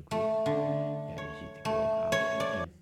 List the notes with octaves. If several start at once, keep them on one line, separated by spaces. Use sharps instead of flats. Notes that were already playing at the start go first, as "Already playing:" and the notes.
A3
D3
C#5
A3
C#5
D5